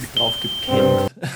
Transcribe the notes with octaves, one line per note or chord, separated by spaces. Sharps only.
G7
G2 C4